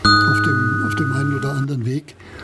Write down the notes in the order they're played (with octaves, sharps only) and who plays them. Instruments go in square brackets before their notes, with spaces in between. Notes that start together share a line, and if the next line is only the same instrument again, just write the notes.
[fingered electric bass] G#2 [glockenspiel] D#6 F#6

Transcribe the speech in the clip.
auf dem, auf dem einen oder anderen Weg.